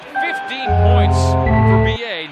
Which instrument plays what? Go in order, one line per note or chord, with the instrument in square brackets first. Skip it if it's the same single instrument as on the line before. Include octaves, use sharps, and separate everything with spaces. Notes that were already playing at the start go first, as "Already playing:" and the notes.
[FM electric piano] G5 G6
[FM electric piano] F2 F#5 [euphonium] G#3
[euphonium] C3
[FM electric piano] C#2 A2 B6 [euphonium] A3